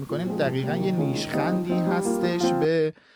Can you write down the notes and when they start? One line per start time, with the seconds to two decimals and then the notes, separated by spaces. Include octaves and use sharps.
0.09 A#2
0.27 F3 G#3 C4
0.46 C3
0.63 G3 A#3
0.80 D#3
0.98 G#3 C#4 F4
1.16 D#3
1.33 G3 C4 D#4
1.52 F3
1.69 C4 D#4
1.87 G3
2.05 A#3 F4
2.22 F3
2.40 C4 F4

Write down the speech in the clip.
می‌کنیم دقیقا یه نیشخندی هستش به